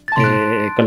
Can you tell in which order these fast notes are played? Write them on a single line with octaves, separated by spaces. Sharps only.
A6 A5 C6 D7 F#6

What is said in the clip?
eh, con